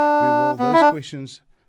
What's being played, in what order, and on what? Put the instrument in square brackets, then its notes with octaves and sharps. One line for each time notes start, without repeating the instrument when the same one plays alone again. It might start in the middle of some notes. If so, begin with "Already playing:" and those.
Already playing: [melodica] D4
B3
E4
D4